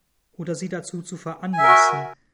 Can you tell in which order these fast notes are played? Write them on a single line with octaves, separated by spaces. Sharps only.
G#5 E5 A#4 F#4